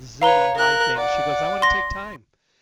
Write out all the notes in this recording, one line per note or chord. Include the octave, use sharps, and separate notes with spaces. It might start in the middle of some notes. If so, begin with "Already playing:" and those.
B4 C#5 F5 A#5 G7
A#4 F#6
D5 F#5
C6 A#6